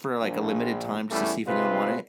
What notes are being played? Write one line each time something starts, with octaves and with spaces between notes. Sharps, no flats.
A#1
E2 G3 A3 C#4 E4
C3 G#3 F4 B4 C5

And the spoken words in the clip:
for like a limited time, just to see if anyone wanted it.